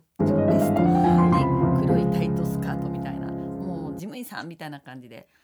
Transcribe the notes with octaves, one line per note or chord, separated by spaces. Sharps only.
G#1 G2 E3 G#3
C#5
D#5
G#1 G2 E3 G#3 E5
F5
F2 D3 F3 F5
F#5
G5
F2 D3 F3 G#5
C6
C#2 C3 F3 C6
B5
C#2 C3 F3
C#2 C#3 F3 G#3